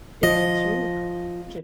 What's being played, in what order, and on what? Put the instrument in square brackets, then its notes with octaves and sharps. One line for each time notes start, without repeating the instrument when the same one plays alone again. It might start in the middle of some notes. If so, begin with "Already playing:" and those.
[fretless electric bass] F3 [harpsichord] D#5